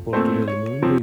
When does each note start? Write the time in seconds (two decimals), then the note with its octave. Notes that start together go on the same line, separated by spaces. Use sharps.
0.13 A#2 A3 C4 C5
0.48 C#5
0.82 C3 F3 C4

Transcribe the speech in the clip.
por todo el mundo y